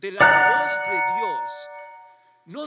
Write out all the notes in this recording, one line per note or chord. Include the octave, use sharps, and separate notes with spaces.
D5 F#5 A#5 F#6